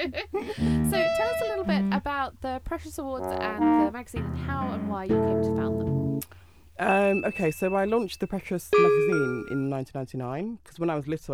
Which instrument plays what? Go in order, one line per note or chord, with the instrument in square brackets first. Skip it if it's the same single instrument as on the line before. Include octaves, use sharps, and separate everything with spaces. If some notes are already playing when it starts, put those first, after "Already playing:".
[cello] D#2
E5
G3
[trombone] F#2
[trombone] A#3 [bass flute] D#4
[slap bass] E2 C3
F#2 G#3
[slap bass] F#2 C3 [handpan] A3 E4 A4
[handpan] C#3
[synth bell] E7
G#4 D6 D7
F6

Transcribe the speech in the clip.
so tell us a little bit about the Precious Awards and the magazine and how and why you came to found them. Um, okay, so I launched the Precious magazine in 1999 because when I was little,